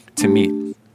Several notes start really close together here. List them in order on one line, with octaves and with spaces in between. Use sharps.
D4 A3 G4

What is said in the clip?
to meet.